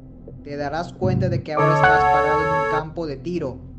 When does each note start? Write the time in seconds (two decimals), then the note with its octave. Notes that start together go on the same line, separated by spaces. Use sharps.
1.02 C#2 G#2 C3
1.57 D3 A4 C#5 D#5 D6
1.83 C#2 F#5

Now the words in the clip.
te darás cuenta de que ahora estás parado en un campo de tiro